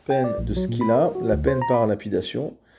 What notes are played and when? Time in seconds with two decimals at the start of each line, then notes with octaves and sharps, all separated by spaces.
0.10 G5
0.24 D5
0.38 A#1
0.57 F#3
0.69 A#2
0.81 B5
0.95 A#4
1.15 F#4
1.32 D2
1.47 C5
1.62 A#5
1.74 B5